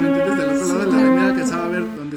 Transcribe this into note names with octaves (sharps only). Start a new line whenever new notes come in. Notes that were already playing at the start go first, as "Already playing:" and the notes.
Already playing: C#4
C4
A3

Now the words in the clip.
me entiendes, del otro Sí, lado de la claro. avenida alcanzaba a ver dónde